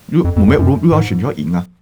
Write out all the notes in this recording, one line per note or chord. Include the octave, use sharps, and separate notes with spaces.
F2
F2
F2
F#2
G#2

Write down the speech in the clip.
如果我没有，如如果要选就要赢啊，